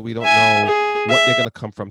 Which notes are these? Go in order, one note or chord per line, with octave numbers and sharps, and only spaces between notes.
E5 G#5
G#4
E5